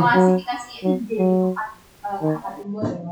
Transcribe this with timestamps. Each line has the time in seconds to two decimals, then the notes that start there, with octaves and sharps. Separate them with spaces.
0.14 F#3
0.84 F#3
1.18 F#3
2.22 D#3